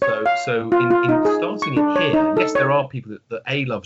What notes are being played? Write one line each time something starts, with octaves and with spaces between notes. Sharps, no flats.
C#5
F5
F4
F4
D#4
G#4
C#6
D4
C#5
D#4
A4
C#5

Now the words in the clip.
so so in in starting it here yes there are people that, that a love